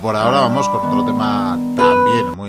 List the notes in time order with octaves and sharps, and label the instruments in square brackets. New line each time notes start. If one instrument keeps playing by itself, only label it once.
[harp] G2 F3 F6
E5 B5 D6
D#3 B3
[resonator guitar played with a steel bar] B4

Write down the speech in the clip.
por ahora vamos con otro tema también muy